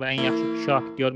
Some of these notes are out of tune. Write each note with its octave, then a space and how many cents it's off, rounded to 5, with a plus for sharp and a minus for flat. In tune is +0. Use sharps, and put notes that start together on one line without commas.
E3 +0 A#3 -40 E4 +10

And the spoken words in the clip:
və ən yaxşı kişi aktyor